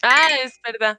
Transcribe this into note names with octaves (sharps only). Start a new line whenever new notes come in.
B6
D7
C7
D#7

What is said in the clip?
ah, es verdad.